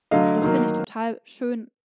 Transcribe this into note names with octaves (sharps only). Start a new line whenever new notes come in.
D3 F#3 A3 D#5 F5
D#3 F#3 A#3